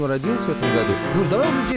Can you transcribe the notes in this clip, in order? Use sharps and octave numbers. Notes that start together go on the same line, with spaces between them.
A#2 G3
A2 F3 E4 G4
C#3 F3
A#2 F3 F4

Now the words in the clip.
уродилось в этом году. Слушай, давай у людей,